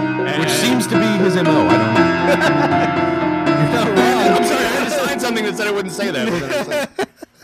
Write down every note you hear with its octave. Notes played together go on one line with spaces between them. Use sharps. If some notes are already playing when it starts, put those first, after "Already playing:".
Already playing: C2 D#4
F#3
B2
C2
C2 E4
F#3
B2 D#4
C2 E4
F2 E4
F3
D3 E4
F2 F4
F2 E4
F3 D#4
D3 E4
F2
B3 F#4
G#3 F4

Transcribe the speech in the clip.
And- Which seems to be his mo. I don't know. You're not wrong. I'm sorry. I had to sign something that said I wouldn't say that.